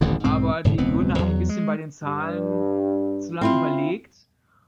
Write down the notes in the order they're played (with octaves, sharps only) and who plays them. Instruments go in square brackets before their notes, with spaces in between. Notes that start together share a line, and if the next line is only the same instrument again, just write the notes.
[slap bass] D#1 A1 E2 D3
B1 G#2 C4
F1 G#2 D3
E1 C#2 B3 C4
E2 F#3
G#3
[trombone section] G2
[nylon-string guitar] C4 E4 F4